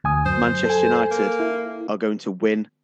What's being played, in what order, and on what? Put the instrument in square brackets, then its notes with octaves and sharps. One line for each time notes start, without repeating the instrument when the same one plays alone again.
[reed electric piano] D2 G#5 D#6
[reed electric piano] F#2 [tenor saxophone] C5
[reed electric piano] A4 G#5
[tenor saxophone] A#3
[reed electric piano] E4